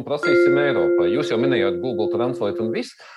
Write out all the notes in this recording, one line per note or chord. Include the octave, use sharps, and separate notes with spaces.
F4 C5